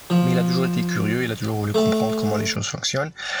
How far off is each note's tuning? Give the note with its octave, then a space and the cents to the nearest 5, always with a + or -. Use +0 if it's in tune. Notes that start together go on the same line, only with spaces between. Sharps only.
F3 +5
A3 -10